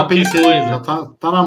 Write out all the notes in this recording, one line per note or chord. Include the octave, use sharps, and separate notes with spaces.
G5
A#4
G5
F4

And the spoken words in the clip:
qualquer pensei, coisa. Já tá, tá na mão.